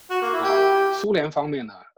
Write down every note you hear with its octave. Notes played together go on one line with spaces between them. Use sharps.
F#4
A#3
E4
G4